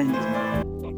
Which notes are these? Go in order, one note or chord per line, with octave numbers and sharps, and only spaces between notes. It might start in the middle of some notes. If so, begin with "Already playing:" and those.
Already playing: A2
E3
C5
E3
D5
A2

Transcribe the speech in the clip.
en mis manos.